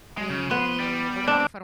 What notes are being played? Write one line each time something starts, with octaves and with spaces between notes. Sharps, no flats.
G#3
C#3
B3 C6
G3
C4 D4